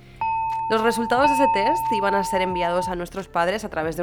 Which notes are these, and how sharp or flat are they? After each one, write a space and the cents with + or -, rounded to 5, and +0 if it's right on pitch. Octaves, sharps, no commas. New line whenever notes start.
A5 +30
A5 +40